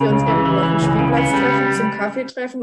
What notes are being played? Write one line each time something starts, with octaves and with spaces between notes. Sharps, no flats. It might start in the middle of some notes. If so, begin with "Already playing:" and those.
Already playing: C#3
C#2
E3
E3
E3
C#2
C#3
B3
G3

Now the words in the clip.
wir uns irgendwo auf dem Spielplatz treffen, zum Kaffee treffen